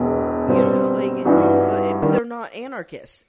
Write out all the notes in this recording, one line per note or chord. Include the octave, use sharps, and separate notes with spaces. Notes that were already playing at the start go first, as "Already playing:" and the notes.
Already playing: E1 E2 B2
B2 G3 C4
G2 E3 G3 D#4 F#4
D#3 G3